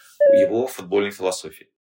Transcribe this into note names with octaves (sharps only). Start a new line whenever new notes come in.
D5
C#5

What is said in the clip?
его футбольной философии.